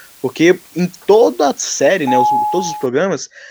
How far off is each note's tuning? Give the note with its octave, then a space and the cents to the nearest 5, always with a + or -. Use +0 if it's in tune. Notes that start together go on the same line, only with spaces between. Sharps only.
G#5 +25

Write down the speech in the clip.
Porque em toda a série, né? os- todos os programas,